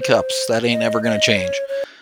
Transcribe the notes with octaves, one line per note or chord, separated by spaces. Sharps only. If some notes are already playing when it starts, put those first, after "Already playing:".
Already playing: C5
D#5
D#5
C#5
C#5